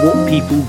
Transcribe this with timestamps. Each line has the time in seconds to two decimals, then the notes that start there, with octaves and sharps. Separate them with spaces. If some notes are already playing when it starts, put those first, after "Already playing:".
Already playing: D#5
0.14 F3 C4 D#4
0.35 C3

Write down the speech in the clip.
what people